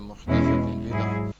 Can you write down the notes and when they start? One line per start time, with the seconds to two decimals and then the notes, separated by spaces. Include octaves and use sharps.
0.27 E2 B2 G#3 C#4 E4
0.89 G#2 F#3 E4 G#4